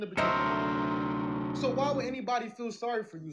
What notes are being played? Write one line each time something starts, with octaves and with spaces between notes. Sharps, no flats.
D2 C3 F#3 E4 A4 A#4 C5 D#5